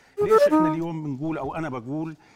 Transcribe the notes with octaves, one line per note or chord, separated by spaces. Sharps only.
G#4
A4
D5
D#4